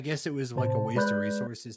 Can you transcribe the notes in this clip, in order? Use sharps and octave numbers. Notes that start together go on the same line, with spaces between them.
A2 C3 C5 A5
G#3 B4 D5 B5 F#6 G6